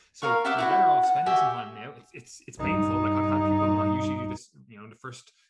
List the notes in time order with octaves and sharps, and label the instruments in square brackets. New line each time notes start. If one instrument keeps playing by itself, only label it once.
[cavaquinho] A#4 F5 C#6
G4 E5 F#5 D6
E4 F#4 F#5
F#5
F#4 G4 E5 G#5
[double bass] G2 D#4